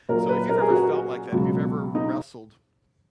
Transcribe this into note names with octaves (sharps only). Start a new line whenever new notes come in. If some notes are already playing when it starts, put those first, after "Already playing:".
A#2 F#3 A#4
B4
A#4
G#4
F#4
C#2 B2 F#3
D#4